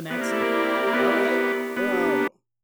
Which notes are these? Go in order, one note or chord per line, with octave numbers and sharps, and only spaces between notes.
B3 C4 E4 G4 A#4 D5
A#3
A3
A#3
A#3
B3
A#3 B3 D4 G4